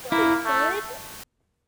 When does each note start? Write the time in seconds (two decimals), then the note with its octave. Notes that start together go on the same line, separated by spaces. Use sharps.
0.11 A#3 E4
0.46 A3